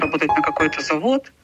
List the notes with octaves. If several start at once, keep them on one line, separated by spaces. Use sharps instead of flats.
D#7
G#5
G#6